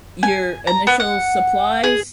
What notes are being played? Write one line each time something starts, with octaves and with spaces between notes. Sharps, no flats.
G#5
A#5
B3
F#5
G#4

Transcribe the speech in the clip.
Your initial supplies,